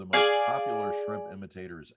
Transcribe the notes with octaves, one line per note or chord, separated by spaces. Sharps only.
G#4 D5 F5